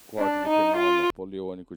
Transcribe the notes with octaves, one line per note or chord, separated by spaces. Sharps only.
D4
D#4
F4